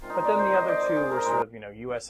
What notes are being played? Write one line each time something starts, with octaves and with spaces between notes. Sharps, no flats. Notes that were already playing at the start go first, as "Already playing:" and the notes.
Already playing: C3 D#3 G#3 F4
D#4
D5
C5
D#5
D5
C5
G#4
A#4
A#2 G#3 C5